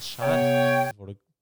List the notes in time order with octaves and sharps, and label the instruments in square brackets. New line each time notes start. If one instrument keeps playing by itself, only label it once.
[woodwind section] C3 B3 G5 [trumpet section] C#5